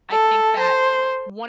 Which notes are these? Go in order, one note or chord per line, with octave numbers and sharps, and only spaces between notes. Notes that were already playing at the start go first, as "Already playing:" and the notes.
A4
C5